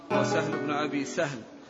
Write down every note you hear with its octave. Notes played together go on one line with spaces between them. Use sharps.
B2 G#3 B3 D4 A4
G#4
F#4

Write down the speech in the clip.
وسهل بن أبي سهل.